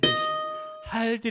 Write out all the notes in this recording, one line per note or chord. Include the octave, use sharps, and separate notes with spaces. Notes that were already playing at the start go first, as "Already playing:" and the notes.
D#5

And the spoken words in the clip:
dich. Halte